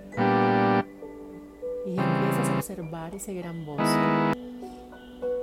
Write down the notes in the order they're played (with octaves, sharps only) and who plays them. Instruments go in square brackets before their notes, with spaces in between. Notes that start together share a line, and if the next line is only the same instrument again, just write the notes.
[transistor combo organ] A#2 G3 B3 D4 G4
C#3 E3 G3 C4
D#3 G#3 B3 E4